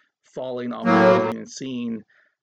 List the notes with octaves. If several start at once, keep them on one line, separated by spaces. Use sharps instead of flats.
A2 F#3 A#3